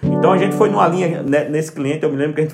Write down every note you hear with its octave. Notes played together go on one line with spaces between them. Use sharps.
D3 F#3 B3 D4